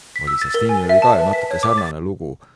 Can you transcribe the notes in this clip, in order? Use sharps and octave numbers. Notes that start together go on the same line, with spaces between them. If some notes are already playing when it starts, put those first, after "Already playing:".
B6
E6
A6
A#4
G#5
E5
A5
B4
B6
C#5
D6
A6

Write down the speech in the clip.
oli seal, Stinil oli ka ju natuke sarnane lugu,